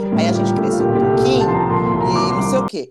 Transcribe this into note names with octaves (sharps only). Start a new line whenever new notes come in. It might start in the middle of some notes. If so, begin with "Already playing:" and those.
Already playing: G3 A#4
A2
F4
G3 G4
A2 A4
F4
A#2 G4
F4
G4
C2
A4
C2
A5
F3 C6
A#5
A#2 C6
C6
C2
A#5
C2 D6
C6
G3